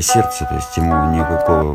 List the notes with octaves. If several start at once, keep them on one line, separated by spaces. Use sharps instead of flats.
B3
C#4
D4
C#4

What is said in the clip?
сердце, то есть ему никакого,